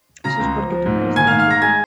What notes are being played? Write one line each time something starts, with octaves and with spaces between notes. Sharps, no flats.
C#3 A#5 A#6
C#2
F3
F3
G#2
A#3
D#3 G#5 G#6
F5 F6
G#2
F5 F6
G#3 A#5 A#6
G#3 G#5 G#6